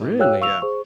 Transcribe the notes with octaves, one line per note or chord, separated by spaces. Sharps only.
F#4 C#5 F5 G5 E6 F#6
F5 C#6 E6 F7
G#4 C5 C#6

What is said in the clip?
Really? Yeah.